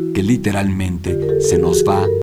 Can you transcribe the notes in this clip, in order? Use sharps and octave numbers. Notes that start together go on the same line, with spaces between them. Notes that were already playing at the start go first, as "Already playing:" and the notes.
Already playing: E3 E4 F#4
G3
F2
D3 F4 G4
A#4
G4 A4
A4
F3 F#4 G#4
G4
F#4 G#4
G2 A4
A#4